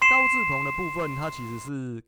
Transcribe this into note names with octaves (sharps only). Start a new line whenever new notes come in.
C6 C7 E7